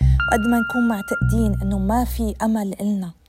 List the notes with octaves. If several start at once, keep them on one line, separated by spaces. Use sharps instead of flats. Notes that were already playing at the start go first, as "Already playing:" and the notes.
C2
F6
B1